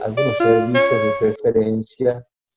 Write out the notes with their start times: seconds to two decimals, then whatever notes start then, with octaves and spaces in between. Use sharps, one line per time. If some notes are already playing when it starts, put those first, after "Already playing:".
0.17 D5
0.40 F4
0.74 C#5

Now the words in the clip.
algunos servicios de referencia